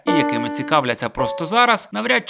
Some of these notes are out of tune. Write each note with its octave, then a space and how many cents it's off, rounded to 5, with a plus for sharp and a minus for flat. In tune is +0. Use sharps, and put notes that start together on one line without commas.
D4 +0 A#4 +0
C#5 +0 A5 +0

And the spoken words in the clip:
і якими цікавляться просто зараз, навряд